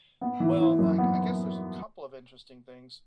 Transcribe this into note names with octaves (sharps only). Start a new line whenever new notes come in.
B3
E3
E4
F#2
B3